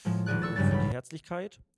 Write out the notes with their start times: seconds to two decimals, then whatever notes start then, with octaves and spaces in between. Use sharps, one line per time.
0.05 A2 F3 G#3
0.26 D#1 F3 G#4 D5 F#6
0.42 C#6 E6 A6
0.56 E1 B1 G2 C#3 G3 A6
0.71 A1 B5